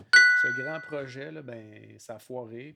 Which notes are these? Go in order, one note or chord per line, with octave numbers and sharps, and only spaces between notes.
F#6 B6